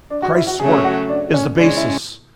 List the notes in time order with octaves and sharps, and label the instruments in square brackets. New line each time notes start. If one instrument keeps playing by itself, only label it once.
[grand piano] D4
F#4
E4
F#4
[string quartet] C#3 F#3 A3 C#4 [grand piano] G#4
[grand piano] F#4
D4
C#4
[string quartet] C#3 G#3 C#4 [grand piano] D4
[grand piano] E4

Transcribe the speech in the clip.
Christ's work is the basis